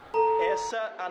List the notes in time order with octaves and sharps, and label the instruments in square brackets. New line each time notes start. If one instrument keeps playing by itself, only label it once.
[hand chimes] A4 [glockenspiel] A#5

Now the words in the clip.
essa